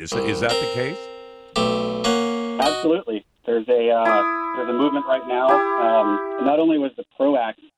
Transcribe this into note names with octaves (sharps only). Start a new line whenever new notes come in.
C2
C4 A#4
B1 A3 G4
A#3 C#4 F#5
F#4 D#5
E4 D#6
E4 G4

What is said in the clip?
Is that is that the case? Absolutely. There's a uh, there's a movement right now. Um, not only was the PRO Act